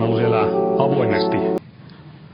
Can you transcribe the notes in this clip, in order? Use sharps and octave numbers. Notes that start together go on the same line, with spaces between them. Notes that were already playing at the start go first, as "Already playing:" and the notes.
Already playing: A1 A2 F#3 A3
A4
G4
A4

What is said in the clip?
halusi elää avoimesti